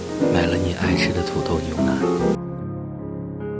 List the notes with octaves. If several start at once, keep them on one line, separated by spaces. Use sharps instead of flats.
D#3 B3 D4 F4
F1 D2 C#4
G4
G2 C3 E4
C4 F4 F#4 G#4 A4
F3 G#3 A#3 B3 G4